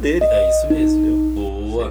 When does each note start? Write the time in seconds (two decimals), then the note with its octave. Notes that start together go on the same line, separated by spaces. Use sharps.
0.21 D#5
0.70 D#4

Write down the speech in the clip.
dele. É isso mesmo. Entendeu? Boa.